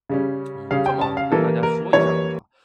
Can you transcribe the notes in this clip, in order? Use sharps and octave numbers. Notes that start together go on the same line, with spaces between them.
C#3 G3 C#4
C#3 G3 C#4 F5
G5
A5
F5
E3 G3 A#3 A4
A#4
E3 G3 A#3 C#5